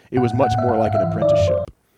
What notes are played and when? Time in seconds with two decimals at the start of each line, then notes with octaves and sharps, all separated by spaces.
0.17 A2 F#5
0.34 A2
0.43 F#5
0.51 A2
0.58 E5
0.68 G#2 F5
0.85 G#2 F5
0.95 E5
1.04 E3
1.21 D#3 D5
1.40 F#2
1.48 C5